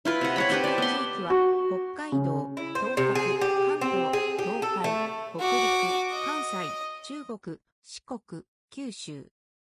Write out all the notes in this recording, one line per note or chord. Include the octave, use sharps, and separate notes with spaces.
E4 F4 B4
C3 F#5
C#5 F#5 B5
C4 G4 B4
D5 A5
B3 C6
F#4
C#3
E4
C5
C3
G#4
G4
C4
G#4
G4
A4
A3
F#4 D6
D#5